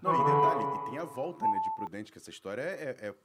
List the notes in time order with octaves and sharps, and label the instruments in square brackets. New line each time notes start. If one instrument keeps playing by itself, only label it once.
[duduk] E3 [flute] B5 C#6
[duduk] C#3
D3
C#3
[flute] A5